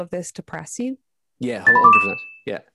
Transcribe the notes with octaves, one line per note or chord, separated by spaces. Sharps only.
A6
B5
D6
E7